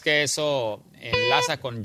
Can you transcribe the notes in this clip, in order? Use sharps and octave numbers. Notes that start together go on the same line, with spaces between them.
B4